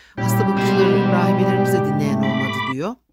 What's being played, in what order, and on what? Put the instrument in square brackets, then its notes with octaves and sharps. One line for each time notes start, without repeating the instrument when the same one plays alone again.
[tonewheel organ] A#2 C#4 E4 [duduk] G3 [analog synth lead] G4
[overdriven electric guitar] G#2 C5 [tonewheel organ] B2
[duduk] A3
[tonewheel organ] B5 D6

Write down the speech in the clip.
hasta bakıcılar rahibelerimiz de dinleyen olmadı diyor.